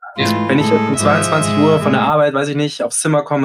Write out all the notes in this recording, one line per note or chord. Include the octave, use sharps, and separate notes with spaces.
G#2 E3 A3 F4
A2 G#3 A4
G#2 F3 G#3 E5
G#2 G#3
A2 G#3